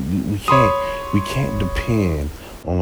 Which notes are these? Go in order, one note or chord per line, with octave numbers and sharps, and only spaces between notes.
C#5 B5 C6 D#6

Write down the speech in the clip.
we we can't we can't depend on